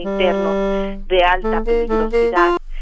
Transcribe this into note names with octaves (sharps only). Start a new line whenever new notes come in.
G3
A3
A#3
A3
A#3
F4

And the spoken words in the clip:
internos de alta peligrosidad